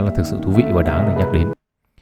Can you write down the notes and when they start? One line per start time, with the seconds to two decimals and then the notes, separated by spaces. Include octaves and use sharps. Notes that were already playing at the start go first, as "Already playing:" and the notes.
Already playing: A#3 E5
0.08 G3
0.24 D#3
0.39 D#3
0.54 A3 E5
0.70 E3
0.85 C3 E5
0.96 D#5
1.01 C3
1.06 A#4
1.16 G#3 B4
1.32 E3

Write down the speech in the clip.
là thực sự thú vị và đáng để nhắc đến.